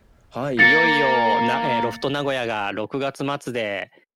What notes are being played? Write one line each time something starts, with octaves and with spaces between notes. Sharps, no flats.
A#3 A6 A#6 C#7